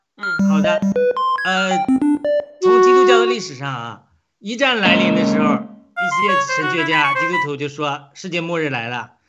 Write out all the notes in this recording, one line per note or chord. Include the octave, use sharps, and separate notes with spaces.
F6
G3
D#5
G3
B4
C6
G#6
F6
G5
C4
D4
D5
F#4
G#3 A#3 C#4 A#4 D#5
F5
C6
C#5
C5
F#4
E4
B5
C#6
C5
B5